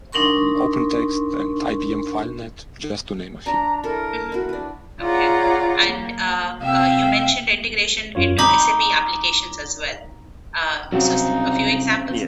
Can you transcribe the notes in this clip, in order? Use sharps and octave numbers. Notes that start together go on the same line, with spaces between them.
D4 D#4 A#4 C6 C#6
D4 A#5
E4 A4 A#4
E4 F#4
D4 B4
F4 G#4 C#5 D5 F#5 A#5
A#3
C3 E5 F5 G5
F#2 F4 C#5
D#4 B5 D6
C2 C#3 F#3 C4 D#4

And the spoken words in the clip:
um, OpenText, and IBM FileNet, just to name a few. Mm-hmm. Okay. And uh, uh, you mentioned integration into SAP applications as well. Uh, so a few examples yes.